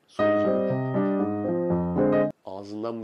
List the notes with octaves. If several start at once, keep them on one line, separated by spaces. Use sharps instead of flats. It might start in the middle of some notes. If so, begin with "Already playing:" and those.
G#2 D#5
G3 C4
C3
G3 D4
G#2
F3 C4
F2
D3 G#3 C4
D#5